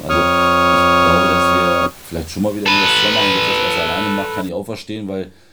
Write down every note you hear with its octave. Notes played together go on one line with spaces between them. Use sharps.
F2 C#5 C#6 D#6 F6
A4 B4